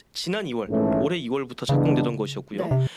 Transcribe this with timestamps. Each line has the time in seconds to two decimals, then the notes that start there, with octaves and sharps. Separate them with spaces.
0.67 A#1 G#2 E3 A3 C#4
1.69 G2 C#3 E3 G#3 B3 D4
2.71 C3